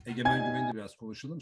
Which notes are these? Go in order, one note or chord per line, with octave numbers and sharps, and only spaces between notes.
G#5 G#6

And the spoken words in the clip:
Egemen Güven'i de biraz konuşalım.